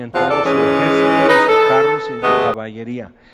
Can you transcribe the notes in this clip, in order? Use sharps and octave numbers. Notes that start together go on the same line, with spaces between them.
E2 F3 C4 F4 F5 F#5
E2 A4 D5
G#2 E3 G#3 C#4
D#4 B4
A4
D#2 C3 G#3 A3 B3